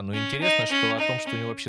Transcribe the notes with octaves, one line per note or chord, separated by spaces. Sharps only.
C#4
D#4
C#4
D#4
C#4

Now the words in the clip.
но интересно, что о том, что у него вообще